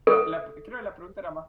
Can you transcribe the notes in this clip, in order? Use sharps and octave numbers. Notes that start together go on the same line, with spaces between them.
A4